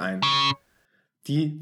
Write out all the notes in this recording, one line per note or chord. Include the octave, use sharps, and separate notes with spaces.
C#3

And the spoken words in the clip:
ein. Die